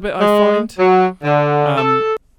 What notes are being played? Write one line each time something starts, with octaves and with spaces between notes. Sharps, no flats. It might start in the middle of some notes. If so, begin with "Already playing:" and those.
G#3
F#3
D3
A4